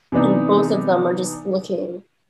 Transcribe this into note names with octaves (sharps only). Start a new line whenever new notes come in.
C3 E3 B3 D4 D#4